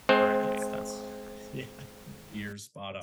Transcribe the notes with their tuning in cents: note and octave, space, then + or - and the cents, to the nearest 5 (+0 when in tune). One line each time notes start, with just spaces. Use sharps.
G#3 +30 C4 +0 C5 +25